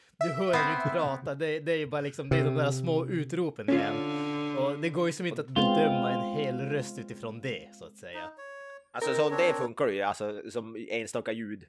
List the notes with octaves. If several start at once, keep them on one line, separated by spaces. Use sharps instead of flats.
E5
B3 C4
C3
D3 C#4 F4
G#3 B3 C4 F4
D#4
C#5
C4 D#4 A#4
C4 D4 C#5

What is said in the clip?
Du hör han ju inte prata, det, det är ju bara liksom, det är de där små utropen igen. Och det går ju som inte att bedöma en hel röst utifrån det, så att säga. Alltså som det funkar ju, alltså som enstaka ljud.